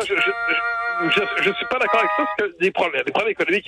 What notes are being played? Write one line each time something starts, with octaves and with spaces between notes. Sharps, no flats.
A#4 F5 D6 F6
D#5 G#5 B5 D#6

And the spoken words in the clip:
ça, je, je, je, je suis pas d'accord avec ça, parce que des problèmes, économiques,